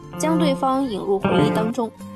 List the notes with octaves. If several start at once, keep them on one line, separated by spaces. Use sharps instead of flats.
F3
G3
F3
D3
F3